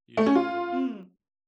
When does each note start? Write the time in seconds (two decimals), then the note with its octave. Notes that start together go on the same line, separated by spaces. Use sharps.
0.17 A3
0.26 C#4
0.35 F4